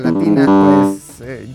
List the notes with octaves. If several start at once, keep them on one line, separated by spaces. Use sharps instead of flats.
E2
G2
G#2
C#3
G2